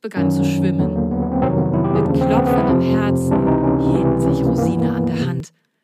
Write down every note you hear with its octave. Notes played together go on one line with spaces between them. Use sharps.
F#2 D#3 F#3 C#4
D#2 D3 F#3 B3
A#3
B3
B3
C4
F2 C3 D#3 F#3 C4
B3
E4
G4
G#4
D#2 C#3 F3 D4
C4
B3
B3
E4
F2 C3 F3
C#2 C3 E3 D4
D#4
C#4
C#2 C3 E3
C#4
A#3
G2 E3 A#3
B3
A#3
C3